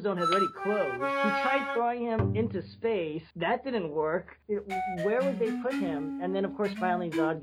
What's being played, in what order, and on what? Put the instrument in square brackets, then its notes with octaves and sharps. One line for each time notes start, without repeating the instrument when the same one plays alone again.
[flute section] E6
G4
C#4
[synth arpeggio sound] G2 A#2 G3
[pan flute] F#5
D#5
F#3
B3
C#4
G3
A3
E4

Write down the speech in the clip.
Zone has already closed. He tried throwing him into space. That didn't work. It- where would they put him? And then of course finally Zod